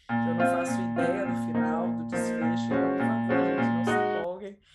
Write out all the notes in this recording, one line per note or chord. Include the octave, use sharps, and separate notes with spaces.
A#2
F3 C4 F4
A#2
F3 C4 F4
A#2
F3 A#3 D#4
A#2
F3 A#3 D#4
A#2
F3 G#3 C#4 F#4
A#2
F3 G#3 C#4 F#4
A#2
G#3 D#4 F#4